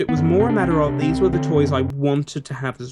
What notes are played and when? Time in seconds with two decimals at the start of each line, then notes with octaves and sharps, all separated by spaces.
0.09 B3
0.17 F#2
0.40 C3 C4
0.49 D4
0.59 C2 C4
0.70 D4
0.86 C3
1.02 C4
1.09 C2
1.33 D3 C4
1.56 F#2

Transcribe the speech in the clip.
it was more a matter of these were the toys I wanted to have as